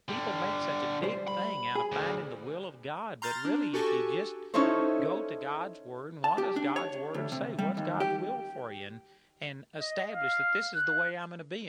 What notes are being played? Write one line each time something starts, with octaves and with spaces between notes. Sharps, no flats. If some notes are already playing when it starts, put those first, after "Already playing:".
D3 G3
G3 C5
B5
G#4
D2
A#5 C6 F6 G6 A6
D4
F#4 G4 A4 G#5 C#6
C#4 D#4 E4 A4 C5 C#5
A5
G4
D4
C#5
D2
C3
G3
D#2
G4
D#5
F5
F#6